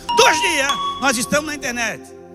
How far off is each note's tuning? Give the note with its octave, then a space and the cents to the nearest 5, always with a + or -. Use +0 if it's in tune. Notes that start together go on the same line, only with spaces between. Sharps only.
A#5 +35
C#6 +20